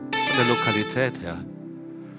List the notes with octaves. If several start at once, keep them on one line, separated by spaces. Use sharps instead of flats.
A4
A5
D5
G#4
A4